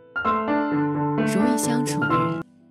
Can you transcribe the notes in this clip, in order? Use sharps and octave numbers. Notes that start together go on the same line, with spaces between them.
F6
A3 C6 E6
D4
D3
D3
A3
D4
D3
D3
F6
E3 C6 E6